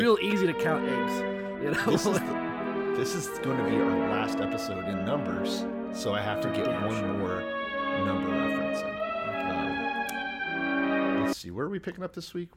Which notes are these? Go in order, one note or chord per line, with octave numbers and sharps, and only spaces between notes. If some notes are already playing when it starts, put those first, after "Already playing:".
A#4
G3 B3
B4
E4
E3 G#3 B3
E4
G4
E3 G3 A#3 C#4 A#4
E5
G3 A#3 C#4
D#5
E3 A#3 C#4
C#5
D#3 G#3 C#4
D#5
D#5
G3 A#3 C#4 E5
G#5
G5
E3 G3 C#4
D#5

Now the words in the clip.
real easy to count eggs. You know, this is the, this is going to be our last episode in numbers, so I have to get one sure. more number reference in. okay, um, great. Let's see, where are we picking up this week?